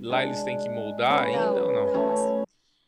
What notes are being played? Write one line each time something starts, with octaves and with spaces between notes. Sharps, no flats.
G#3 D4
C#4 B4
A3 C#4 C#5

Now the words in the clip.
lá eles têm que moldar ainda não, ou não? Não, assim.